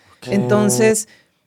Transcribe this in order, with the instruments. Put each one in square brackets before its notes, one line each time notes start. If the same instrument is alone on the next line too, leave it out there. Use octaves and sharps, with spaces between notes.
[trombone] B2